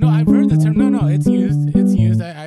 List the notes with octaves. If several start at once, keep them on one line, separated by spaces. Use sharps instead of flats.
D#3
G#3 C#4
D#3
G#3 C#4
D3
G3 B3
D3
G3 B3
A2